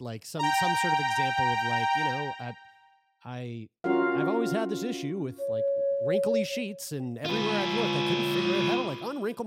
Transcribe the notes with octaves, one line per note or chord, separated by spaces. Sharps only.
G5 A#5
C#4 F4 F#4 A#4 F5
C#5
F4 B4